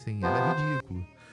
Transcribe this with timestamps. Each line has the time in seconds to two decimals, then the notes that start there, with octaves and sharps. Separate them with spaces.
0.23 C3 F3 B3 C5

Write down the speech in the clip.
Sim, sim, era ridículo.